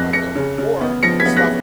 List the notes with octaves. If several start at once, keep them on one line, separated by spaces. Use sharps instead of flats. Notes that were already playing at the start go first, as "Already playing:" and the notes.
Already playing: F2 F3 F#6 A#6
F2 A#6 C#7
C#3
C#3
B3
F3 A#6 C#7
G#6 B6
B3
F#6 A#6